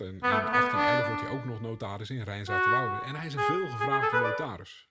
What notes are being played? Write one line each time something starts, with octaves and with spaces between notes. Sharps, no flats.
B3
A3
B3
D4
F#4
G#4
G#4
G#4
A4
B4
D5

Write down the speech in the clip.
En in 1811 wordt hij ook nog notaris in Rijnzaterwoude. En hij is een veelgevraagde notaris.